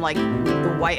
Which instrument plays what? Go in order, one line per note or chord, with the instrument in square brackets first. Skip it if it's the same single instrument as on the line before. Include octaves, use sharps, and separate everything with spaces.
[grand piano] A2 [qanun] G3 C4 E4 G4
[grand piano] B2
E3
[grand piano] D3 [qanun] G3 C4 E4 G4